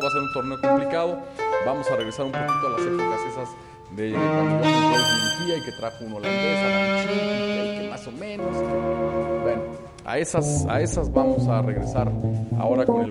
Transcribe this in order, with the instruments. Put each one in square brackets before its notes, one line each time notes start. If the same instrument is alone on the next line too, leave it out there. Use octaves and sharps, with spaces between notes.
[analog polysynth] E6
C#4
[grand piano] A4
C5
C5
F#7
D3
D6
F3
A4
[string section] D#3
D#4
G6
[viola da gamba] G3
G#3
[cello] D#2 [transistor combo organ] F4 C#5
[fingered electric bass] D3
F2
A2
A#1
C4
B2
A1
A2
A2
A#2
C4
A#3